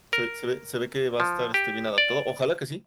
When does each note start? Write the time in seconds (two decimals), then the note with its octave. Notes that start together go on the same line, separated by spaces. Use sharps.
0.13 A#4
1.20 F3
1.54 G4
1.98 D5